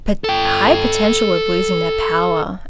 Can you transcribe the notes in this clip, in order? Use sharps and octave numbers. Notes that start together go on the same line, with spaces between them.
A4 G5